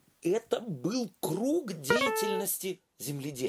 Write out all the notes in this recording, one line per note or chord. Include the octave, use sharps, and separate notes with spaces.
A#4
D#5
C#5
A4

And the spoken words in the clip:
это был круг деятельности земледелия.